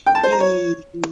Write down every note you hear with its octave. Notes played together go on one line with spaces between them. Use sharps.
G5
A5
C5
A#5
C#5